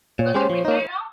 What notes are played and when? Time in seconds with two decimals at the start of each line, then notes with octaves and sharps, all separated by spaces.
0.19 A#2 C#5
0.34 G#3 C#4 G4 C5
0.50 F3
0.65 A#3 D#4